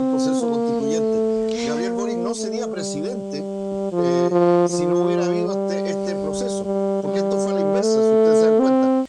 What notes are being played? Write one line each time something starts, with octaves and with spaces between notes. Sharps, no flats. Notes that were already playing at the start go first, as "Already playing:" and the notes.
Already playing: C4
A#3
A3
A#3
A3
G3
F3
F3
F3
G3
G3
G3
A3
C4